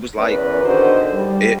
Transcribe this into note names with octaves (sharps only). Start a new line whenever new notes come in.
E2 C#4 A#4 B4 D5
D3 D#3 F#4 C5 D#5
G3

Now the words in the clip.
was like it,